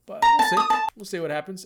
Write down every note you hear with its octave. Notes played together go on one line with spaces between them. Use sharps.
A#5
A5
D#6
A5